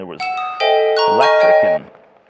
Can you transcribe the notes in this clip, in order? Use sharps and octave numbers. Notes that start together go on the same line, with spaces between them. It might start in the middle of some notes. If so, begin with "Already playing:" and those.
F#5 E6 E7
D#6
A4 C5 D#5 E5 G5 G#5
A#5 C#6 F#6
D#5 G#5 C#6 F6 G6 D#7
C#5 D#5 G5